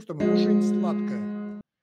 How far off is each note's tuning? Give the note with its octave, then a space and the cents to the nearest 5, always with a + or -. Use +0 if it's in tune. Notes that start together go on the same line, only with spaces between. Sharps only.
F3 +40 G#3 +0 F#4 -25